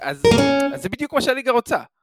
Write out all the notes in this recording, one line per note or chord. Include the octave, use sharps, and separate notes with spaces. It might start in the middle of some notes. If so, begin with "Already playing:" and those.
A#4
A#3
C#4